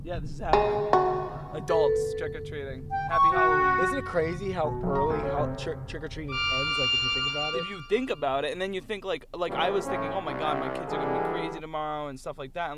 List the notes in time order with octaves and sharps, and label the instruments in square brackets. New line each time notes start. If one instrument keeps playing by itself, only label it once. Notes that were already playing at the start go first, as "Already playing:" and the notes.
[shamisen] G#3
F#4
[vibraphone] A4 B4
[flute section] G5
C#6
F#4
[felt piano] B2
B1
A#5
D2
C#4
C3
[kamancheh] D6 F6
[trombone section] G2 A#2 C#3 E3 F3 G3
A2 F3 C#4
C2
D3 E3 G3 G#3 G#4 A4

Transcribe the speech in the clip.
yeah this is happening adults trick-or-treating happy halloween Isn't it crazy how early how trick or treating ends? Like if you think about it. if you think about it and then you think like like i was thinking oh my god my kids are going to be crazy tomorrow and stuff like that and